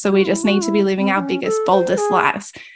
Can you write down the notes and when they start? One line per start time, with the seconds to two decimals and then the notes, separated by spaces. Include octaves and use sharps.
0.08 F#4
0.25 E4
0.44 F#4
0.62 E4
0.98 C4
1.16 D#4
1.20 C#4
1.43 A4
1.70 C5
1.97 G#4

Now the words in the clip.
So we just need to be living our biggest, boldest lives.